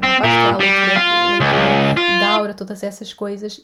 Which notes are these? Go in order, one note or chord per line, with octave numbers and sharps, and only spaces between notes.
C4
A#2
G3
F4
C#2
C#2
F4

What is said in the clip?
Mapa astral, leitura, leitura da aura, todas essas coisas.